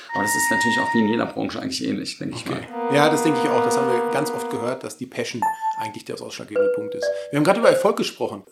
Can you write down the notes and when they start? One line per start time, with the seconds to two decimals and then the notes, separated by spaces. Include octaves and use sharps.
0.10 A#5
2.70 A#3 B3
5.42 A5
6.56 B4
7.03 D5
7.63 C5